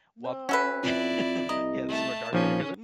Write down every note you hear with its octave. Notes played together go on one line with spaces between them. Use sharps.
C#4 F#4 A4 B4 E5
F2 E4 D5
C2 D#5 A#5
A3 A5
A#1 D#3 F3 C#4